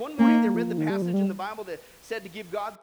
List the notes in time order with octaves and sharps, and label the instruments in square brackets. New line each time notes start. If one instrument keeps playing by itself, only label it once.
[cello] A#3 [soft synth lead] C#4
[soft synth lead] D#4
G3
F3
F3
D#3
G3
F3
G3